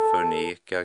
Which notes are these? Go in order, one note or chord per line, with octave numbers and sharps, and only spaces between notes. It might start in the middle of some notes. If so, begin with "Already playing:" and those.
Already playing: A4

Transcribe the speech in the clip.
förneka